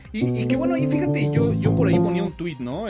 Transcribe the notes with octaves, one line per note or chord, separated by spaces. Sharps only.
B2
A3
C4
C4
D3
D4
D3
D3
A1
A1
A1
A1
F3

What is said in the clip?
Y, y que bueno, ahí fíjate, yo, yo por ahí ponía un tweet, ¿no?